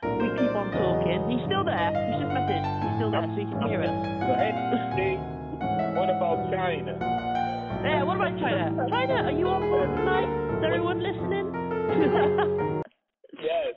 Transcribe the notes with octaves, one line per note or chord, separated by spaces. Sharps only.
C2 A#2 F#3 A3 D4 A#4
C5
D5
E1 E2 C#3 F#3 B3 D#5
A1 G2 D3
D#5
F5
G1 G2 D3 F5
F#5
G5
A5
A2 F3 A3 G#5
A1 G2 E3 A3 C#4
G#5
G#5
A#2 G3 C4 F#5
F5
F#5
D2 C3 D#3 G#5
G#2 E3 A3 C#4 F#5
E5
F#5
E2 B2 G3 B3
A#1 A#2 F3 F#5
F#5
G5
B1 A2 F#3
A2 E3 G3 B3 D#4
G5
E1 E2 B2 G#3 E5
B4
G#4
D2 D3 G3 A#3 G#4
A4
A#4
B1 A2 F3 A3 A4
F2 C3 F3
A#4
A4
F#2 C#3 F#3 B3 G#4
G4
G#4
D#3 F#3 A#4